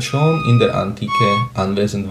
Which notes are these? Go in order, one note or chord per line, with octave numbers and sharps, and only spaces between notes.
D#6
C#6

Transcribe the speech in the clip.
schon in der Antike anwesend